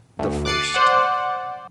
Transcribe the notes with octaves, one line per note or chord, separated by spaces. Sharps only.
D2
D6 F#6 A6 C7 C#7 D#7
C5 D5 F#5